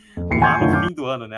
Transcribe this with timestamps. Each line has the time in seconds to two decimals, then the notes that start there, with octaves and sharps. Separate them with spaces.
0.17 F2
0.30 D1 D#2 E3 C7 C#7
0.41 F#5 G#5 C6 C#6 G6 G#6
0.61 F#2 D3 D#3 A3 E4 F4
0.73 D6 F6 G6